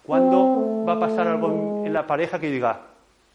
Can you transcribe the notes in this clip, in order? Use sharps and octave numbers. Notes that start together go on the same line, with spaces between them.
C4
A3
G#3